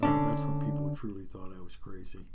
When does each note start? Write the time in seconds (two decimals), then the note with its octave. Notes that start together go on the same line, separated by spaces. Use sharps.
0.03 D3 C#4 D4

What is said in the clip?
Uh, that's when people truly thought I was crazy.